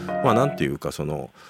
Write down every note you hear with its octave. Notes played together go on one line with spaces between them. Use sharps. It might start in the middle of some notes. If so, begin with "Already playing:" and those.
Already playing: F#2 D3 F3
D#5 F5
E5 F#5